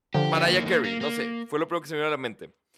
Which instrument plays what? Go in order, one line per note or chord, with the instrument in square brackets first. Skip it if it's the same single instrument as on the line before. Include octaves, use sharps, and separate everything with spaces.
[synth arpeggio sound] D3 F3 [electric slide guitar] G4
[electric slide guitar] D#4
A#3
A#3
A#3
A#3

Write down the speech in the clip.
Mariah Carey, no sé, fue lo primero que se me vino a la mente.